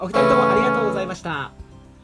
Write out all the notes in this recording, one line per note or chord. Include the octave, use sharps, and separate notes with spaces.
C#3 E3 A3 C#4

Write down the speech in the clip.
お二人ともありがとうございました。